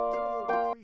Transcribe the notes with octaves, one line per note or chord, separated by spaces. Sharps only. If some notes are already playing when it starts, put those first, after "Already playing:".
Already playing: A#3 F4 D5
F5
A#3 F4 G5